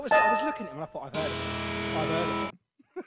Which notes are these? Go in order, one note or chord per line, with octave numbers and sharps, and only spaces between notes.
D#5 A5
G#3 E4